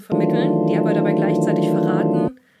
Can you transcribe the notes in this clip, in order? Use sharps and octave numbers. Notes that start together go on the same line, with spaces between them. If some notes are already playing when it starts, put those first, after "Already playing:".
D#3 E3 F#3 A3 D4 F4